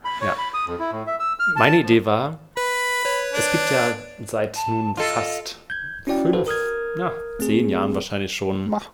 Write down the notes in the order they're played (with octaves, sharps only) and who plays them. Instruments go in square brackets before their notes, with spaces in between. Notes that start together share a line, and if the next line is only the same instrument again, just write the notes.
[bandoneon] B5
C#5
B5
D#6
F2
E4
A2
E5
E6
F6
A5
F3
[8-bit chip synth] B4 [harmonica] B5
[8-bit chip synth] B4 C#5
[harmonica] D4
[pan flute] A5
[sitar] F4 A4 [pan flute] D#5
[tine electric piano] G6 G#6
C#4 E4 F#4 D5 G5
F#4 A4 B4 C5 F5
A#4 D#6 F6 G#6
A3 C4 G#4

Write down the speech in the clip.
Ja. Meine Idee war, es gibt ja seit nun fast fünf, na, zehn Jahren wahrscheinlich schon Mach.